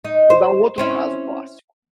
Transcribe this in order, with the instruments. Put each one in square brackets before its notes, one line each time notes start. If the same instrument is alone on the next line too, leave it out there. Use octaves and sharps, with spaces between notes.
[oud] D#4
C5
C4 C#4 E4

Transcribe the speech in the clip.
Vou dar um outro caso clássico.